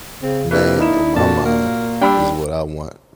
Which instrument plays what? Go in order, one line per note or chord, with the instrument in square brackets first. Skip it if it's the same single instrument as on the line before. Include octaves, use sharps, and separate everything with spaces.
[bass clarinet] C#3 [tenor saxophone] C4
[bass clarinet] C3 [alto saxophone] A#3 [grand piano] C4 E4 B4 [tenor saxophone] D4
[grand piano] D#4 E7 [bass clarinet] E4
[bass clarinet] F2 [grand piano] A#2 F#4 [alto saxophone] A5
[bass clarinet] A#3 [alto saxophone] A#4
[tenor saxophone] G3 [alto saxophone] D4 [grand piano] G5 B5 E6